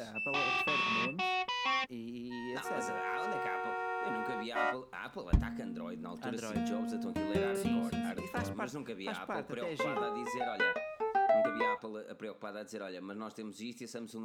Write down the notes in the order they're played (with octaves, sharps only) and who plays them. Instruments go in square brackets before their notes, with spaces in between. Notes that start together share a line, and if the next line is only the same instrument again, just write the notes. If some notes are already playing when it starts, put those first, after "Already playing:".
[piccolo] E7
[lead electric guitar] F#4 G4
F#3 G#3
F#4
B4
[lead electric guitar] C4 [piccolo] C#6
[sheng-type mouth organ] A#5
F#4 A#4
D4 F#4 D#5 F5 F#5 B5
[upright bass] A#3
[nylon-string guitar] A#3
D#4
G3
A#3
A#3
C5
G2
[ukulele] C5
G#4
B4
F#5
B4
D#5
A4
G4
E5
D4
B4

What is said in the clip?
a Apple refere nomes e não, mas ah, onde é que a Apple? Eu nunca vi a Apple. A Apple ataca Android na altura Android. Steve Jobs, então aquilo era hardcore, sim, sim, sim. hardcore parte, mas nunca vi a Apple parte, preocupada a dizer: olha, nunca vi a Apple preocupada a dizer: olha, mas nós temos isto e a Samsung